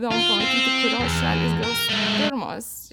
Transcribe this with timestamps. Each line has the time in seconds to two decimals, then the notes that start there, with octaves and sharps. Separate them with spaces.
0.11 F4
0.40 C4
1.00 E2
1.64 A#4
1.89 G#3 A3